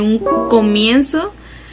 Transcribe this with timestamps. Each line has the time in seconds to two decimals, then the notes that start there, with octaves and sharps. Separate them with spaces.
0.21 G4
0.26 C#5
0.31 E4
0.37 A#3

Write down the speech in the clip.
un comienzo